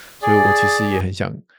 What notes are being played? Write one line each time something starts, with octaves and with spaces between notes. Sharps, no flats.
G#4 D5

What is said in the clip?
：“所以我其实也很想